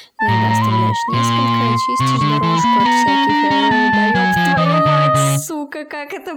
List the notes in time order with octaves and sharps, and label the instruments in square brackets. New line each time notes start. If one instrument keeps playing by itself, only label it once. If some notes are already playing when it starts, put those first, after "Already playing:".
[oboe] A5
[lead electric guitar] A2 [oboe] A#5
[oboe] A#5
C6
B5
A#5
C#6
[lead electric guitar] A#2 [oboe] C6
[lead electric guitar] C3 [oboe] C#6
[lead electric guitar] D3 [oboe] C#6
[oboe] C6
[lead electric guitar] E3
[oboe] B5
[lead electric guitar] A#3
A#3
[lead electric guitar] B3 [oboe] A#5
[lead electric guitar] C#4
D4
C#4
[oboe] A#5
[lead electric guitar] B3 [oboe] A5
[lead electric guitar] G#3
[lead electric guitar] F#3 [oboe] G#5
[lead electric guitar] F3
[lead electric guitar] E3 [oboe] D#5
[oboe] D5
D#5
[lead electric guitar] D3
C#3